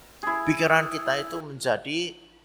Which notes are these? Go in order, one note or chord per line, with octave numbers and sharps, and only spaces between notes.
E4 G#4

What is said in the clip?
Pikiran kita itu menjadi